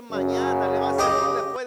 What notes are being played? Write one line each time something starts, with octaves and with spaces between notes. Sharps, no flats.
F#2 C#3
G4 D#5